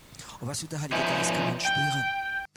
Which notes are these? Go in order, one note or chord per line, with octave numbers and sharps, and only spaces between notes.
F3 B3 C#4 D#4 E4
G5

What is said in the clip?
Und was du, der Heilige Geist kann man spüren.